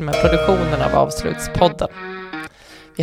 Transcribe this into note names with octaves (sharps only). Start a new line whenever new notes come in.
D#3 E5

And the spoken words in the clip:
med produktionen av Avslutspodden. Vi